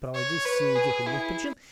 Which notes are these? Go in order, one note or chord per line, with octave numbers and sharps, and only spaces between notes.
C#5
B4
G#4
E4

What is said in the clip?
права здесь в силу тех или иных причин,